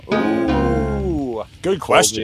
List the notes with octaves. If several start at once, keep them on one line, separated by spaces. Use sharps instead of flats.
F3 G#3 A3
C#2 C#3 C4 F4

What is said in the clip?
Ooh. Good Called question.